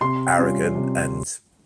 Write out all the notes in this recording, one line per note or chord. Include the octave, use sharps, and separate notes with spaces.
C3 C6
G3 C#4 F4
C3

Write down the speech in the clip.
arrogant and